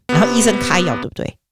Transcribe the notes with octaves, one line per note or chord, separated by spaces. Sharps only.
C3 B3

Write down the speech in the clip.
然后医生开药对不对？